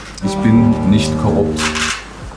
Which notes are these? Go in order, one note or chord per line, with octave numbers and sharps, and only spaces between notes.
D#2 G3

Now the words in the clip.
Ich bin nicht korrupt.